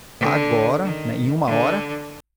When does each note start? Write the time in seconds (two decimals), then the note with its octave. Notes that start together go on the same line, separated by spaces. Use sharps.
0.20 D3
0.83 D#3
1.47 D3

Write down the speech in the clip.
agora, né, em uma hora,